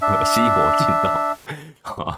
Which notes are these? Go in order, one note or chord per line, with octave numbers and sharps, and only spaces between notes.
D4 E5